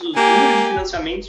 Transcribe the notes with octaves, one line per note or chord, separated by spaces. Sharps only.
A#3 G4 G#5